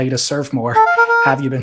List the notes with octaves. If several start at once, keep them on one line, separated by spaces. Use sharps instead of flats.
A4
F5
A#4
A#4